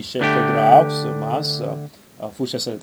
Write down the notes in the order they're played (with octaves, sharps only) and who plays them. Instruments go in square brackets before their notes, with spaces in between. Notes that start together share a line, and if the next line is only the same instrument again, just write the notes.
[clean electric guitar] D3 A3 G4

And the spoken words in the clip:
შეხვედრა აქვს მას ფუშესა და